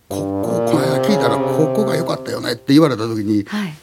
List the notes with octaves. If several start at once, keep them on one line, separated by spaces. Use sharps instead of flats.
G2
A#2
C3
C#3
C3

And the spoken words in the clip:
こここの間聞いたらここが良かったよね」って言われた時にはい。